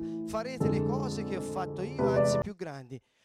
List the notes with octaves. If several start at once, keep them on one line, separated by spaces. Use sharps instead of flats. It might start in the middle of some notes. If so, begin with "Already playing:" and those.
Already playing: A2 E3
F2 D3 G#3 A4
E2 C3 E3 G#3 B4
D5